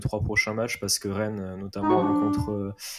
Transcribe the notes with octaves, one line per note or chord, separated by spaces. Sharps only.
D#4
F#4
F3
D4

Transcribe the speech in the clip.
trois prochains matchs parce que Rennes, notamment, rencontre euh,